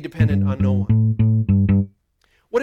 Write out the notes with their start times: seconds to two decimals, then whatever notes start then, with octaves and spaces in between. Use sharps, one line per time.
0.20 A2
0.30 G2
0.60 G2
0.89 A2
1.19 A2
1.49 G2
1.69 G2